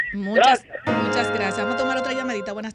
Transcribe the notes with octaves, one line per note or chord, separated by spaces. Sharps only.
G#2 G#3 A#3 C4 G#4 C5 F5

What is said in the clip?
Muchas, muchas gracias. Vamos a tomar otra llamadita. Buenas